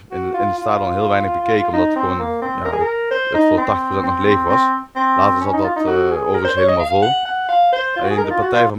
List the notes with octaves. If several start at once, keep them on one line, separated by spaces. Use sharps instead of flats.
F#4
F4
F4
D#4
C4
A#3
C4
A#4
G#4
A#4
C5
D#4
C4
C4
C4
C4
C4
C#4
D#4
F4
D#4
F#4
G#4
A#4
C5
C#5
D#5
F5
F#5
F#5
F5
C5
F4
F#4
G#4
A#4
D#4
F4
F#4
F4